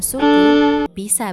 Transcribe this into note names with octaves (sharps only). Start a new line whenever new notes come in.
D4 A4